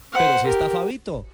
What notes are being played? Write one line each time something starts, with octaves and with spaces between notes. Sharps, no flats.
C5 F#5
G4 A#4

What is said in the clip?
pero sí está Fabito.